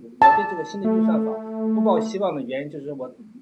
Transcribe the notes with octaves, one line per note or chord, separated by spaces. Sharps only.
A5
A3